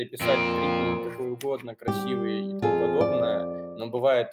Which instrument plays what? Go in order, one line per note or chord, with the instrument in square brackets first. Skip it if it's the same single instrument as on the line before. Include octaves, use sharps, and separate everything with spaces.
[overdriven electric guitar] F2 C4 [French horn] A#2
[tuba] G3 [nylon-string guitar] G4
[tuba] F2 [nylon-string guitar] F4 G#4 A4
[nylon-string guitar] D5